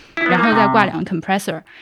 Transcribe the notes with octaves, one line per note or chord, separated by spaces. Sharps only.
E4
B3
A#3
D#4
C3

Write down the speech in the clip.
然后再挂两个 compressor，